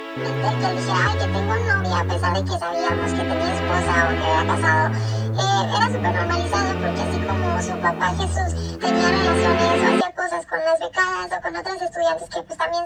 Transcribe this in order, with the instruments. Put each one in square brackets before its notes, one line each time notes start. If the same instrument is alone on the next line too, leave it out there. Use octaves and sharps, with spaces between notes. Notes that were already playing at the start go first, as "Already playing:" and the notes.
Already playing: [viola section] C#4 E4 A4 C#5
[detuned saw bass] C3
B2
F2
F#2
[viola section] C4 E4 G#4
[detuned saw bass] F#2
F#2
F2
F#2
F2
F2
E2
F2
G2
G#2
A2
B2
A#2
A2
[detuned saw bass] G#2 [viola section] A3 D4 F#4 A#4 D#5
[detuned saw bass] G2
F2
F2
F#2
F2
F2
E2
F2
E2
[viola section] F#3 A3 C4 F4 A4
[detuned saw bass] F2
E2
F2
F#2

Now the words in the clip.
Obviamente que él dijera, ay, que tengo novia, a pesar de que sabíamos que tenía esposa o que era casado, eh, era súper normalizado porque así como su papá Jesús tenía relaciones o hacía cosas con las becadas o con otros estudiantes que pues también